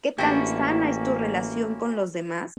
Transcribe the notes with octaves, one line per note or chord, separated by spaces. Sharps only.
A1 A#3 C#4 D4 E4 F#4 G4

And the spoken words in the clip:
¿Qué tan sana es tu relación con los demás?